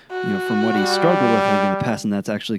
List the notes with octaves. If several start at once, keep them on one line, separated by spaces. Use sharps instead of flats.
F#4
G3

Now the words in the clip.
you know, from what he struggled with, I think in the past, and that's actually